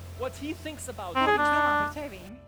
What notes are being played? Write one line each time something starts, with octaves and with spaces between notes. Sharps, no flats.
C4
G#4
D4